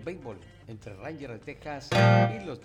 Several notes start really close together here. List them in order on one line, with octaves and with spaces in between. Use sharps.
F3 G3 A#2